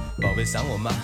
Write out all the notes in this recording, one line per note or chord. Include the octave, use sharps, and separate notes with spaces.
A1 B6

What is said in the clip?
宝贝想我吗？